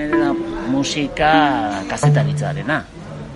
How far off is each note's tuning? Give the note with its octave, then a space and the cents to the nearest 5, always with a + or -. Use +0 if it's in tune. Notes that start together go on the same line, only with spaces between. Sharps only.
E4 +20
D4 +0
D3 +0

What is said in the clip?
ere da musika kazetaritzarena.